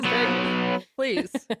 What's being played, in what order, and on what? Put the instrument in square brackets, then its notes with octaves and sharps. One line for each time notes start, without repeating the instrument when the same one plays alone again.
[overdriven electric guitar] F#3 B3